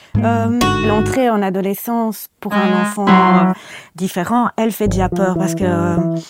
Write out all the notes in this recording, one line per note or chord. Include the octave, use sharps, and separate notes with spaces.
G#2 G#3 A#3
G1 G#2 D3 F#4
G#3
F#3 E4 C6
G#1
F3
E3
G2
E3